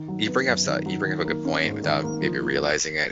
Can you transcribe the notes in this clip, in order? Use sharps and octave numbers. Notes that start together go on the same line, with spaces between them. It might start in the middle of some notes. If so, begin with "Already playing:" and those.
Already playing: D#3
F#3
B3
F#2
D#3
F#3
D#3
A#3
C#4
G#2
D#3
A#3
F3
A#3